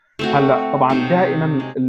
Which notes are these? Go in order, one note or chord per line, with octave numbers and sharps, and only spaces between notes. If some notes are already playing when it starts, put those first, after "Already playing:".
A3 C4 F#4
C3 F#3 C4 D#4
G#3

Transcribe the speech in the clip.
هلأ طبعا دائما